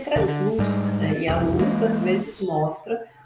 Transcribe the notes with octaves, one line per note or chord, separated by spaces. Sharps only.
E1 C2 D3
D3
G#2 G3 G#3
E1 C2 F2
E3 G#3 A#3